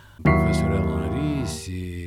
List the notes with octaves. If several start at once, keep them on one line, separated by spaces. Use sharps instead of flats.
D#2 F#3 E4 C#6 B6 C7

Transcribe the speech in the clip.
професор Елан Рис и